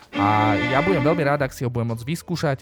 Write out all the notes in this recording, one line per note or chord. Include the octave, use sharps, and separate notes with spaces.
F3 D4